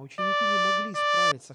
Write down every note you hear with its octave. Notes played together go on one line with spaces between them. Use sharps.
D5
D5